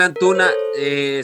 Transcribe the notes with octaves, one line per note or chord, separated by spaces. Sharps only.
A#4
C#5
C5
A4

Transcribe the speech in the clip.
Antuna eh,